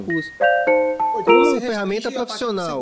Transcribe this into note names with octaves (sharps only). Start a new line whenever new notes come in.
A#6
C5 D5 F5 G6 F7
D#4 C5 A5 C#7
A5
F4 A#4 A#5 E6 D7 F7